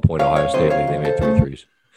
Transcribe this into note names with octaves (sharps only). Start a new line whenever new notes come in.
C2 C#5 F5
C#5 F5
C3 D#3 F#3 C5 D#5
C#5 F5
D#2
A4 C5
C#3 A3 A4 C5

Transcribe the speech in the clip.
point Ohio State lead. They made three threes.